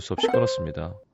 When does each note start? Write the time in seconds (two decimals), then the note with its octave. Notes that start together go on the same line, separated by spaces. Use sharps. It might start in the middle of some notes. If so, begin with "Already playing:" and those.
0.18 G#5
0.23 A4
0.28 F#5
0.33 C5